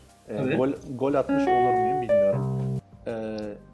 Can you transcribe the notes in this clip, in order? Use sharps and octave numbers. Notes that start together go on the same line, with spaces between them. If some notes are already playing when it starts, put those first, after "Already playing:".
C#4
F#4
D5
C2